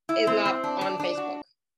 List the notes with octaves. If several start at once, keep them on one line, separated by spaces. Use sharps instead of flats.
E4
C4
C4
D4
D4
D4
F#4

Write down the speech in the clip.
is not on Facebook.